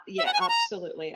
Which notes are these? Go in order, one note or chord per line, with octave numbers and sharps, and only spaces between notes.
E5
F#5
G#5
C#6
A#5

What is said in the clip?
yeah, absolutely,